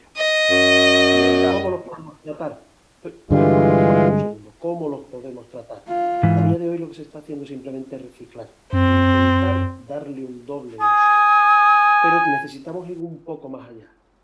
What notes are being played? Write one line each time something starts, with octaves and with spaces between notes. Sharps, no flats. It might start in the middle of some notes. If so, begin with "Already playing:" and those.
D#5
F#2
G2 D3 E3 G3 G#3 F4
F4
G#2 E3
F#2 C4
G#5 D#6